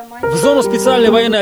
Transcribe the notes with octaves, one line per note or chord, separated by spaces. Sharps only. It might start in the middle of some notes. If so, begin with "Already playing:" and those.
A#4
A#4
G3
A#4
A#3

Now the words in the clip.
В зону специальной военной